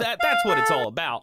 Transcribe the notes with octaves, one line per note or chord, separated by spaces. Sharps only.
F5
A4